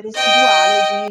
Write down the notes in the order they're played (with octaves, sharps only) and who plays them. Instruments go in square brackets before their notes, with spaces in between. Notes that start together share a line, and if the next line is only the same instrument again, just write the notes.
[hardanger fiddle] D#5 G5